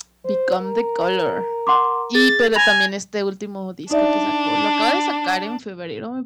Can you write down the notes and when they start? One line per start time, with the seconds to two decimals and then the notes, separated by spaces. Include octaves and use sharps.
0.25 C5
0.61 A#4
1.67 F#5 C6 D6
2.15 G#4 A6
2.56 G#5 B5 A#6 F7
3.91 D4 D#4 D5 E5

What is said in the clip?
Become the Color. Y pero también este último disco que sacó, lo acaba de sacar en febrero, me